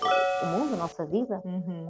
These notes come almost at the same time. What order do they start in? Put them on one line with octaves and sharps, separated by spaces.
D6 F#5 E6 C#5